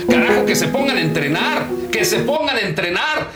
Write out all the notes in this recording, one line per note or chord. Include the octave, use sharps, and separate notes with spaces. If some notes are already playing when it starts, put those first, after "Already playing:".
Already playing: F3
B3 B4
B3
G#3 G#4
B3
B3
B3
B3
F3 F#4
F4
F3 F#4
A#3 A#4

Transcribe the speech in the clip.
Carajo, que se pongan a entrenar. Que se pongan a entrenar.